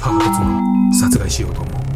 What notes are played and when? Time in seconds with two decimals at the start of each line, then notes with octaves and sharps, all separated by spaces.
0.08 E4 G#5 A#5
0.26 G3
0.43 B3
0.59 G3
0.75 B3
0.92 B3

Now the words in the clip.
母と妻を殺害しようと思う。